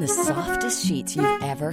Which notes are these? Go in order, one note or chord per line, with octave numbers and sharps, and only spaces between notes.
G#4
F4
D#4
F4
F#4
F#4
G#4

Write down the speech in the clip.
the softest sheets you've ever